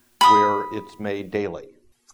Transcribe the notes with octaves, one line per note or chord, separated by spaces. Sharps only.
B5 D#6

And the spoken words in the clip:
where it's made daily.